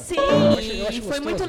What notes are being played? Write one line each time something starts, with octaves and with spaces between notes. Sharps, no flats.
C#5
A2 E3 A3 D4 D5